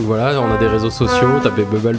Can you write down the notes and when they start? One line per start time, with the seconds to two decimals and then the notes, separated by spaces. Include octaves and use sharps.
0.41 C4
1.05 B3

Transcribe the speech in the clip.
voilà, on a des réseaux sociaux, tapez Bubble